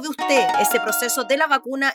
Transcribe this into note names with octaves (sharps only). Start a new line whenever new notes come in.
D#4 F#4 C#5
F#5 A#5
A#5
F5 G#5
F5
F5